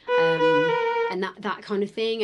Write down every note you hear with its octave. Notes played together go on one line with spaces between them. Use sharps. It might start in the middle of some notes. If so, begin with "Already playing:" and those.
B4
B4
A#4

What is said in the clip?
um, and that that kind of thing.